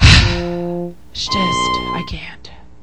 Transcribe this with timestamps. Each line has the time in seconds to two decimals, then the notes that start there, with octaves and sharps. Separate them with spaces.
0.19 F3
1.29 B1 C6